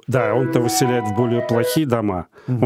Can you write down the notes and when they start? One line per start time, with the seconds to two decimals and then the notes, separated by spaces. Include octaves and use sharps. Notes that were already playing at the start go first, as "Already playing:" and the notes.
0.14 B4
0.34 E4
0.63 F#5
0.83 B5
1.18 E5
1.36 D#5
1.51 B4